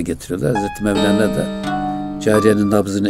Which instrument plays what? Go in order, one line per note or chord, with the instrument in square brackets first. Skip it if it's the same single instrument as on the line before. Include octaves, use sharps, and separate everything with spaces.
[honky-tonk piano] G#5
[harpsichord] G3 D#4 [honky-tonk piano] A4
[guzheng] D3 F#4
[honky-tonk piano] D6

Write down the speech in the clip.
getiriyorlar. Hazreti Mevlana da cariyenin nabzını